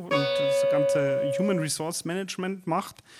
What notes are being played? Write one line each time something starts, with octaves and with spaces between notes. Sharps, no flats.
B3 C#5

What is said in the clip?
und das ganze Human Resource Management macht,